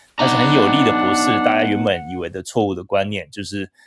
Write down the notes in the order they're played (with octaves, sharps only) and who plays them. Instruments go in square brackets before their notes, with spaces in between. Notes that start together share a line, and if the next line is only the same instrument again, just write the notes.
[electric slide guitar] B3 D#4 A#5 [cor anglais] D4 [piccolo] F#5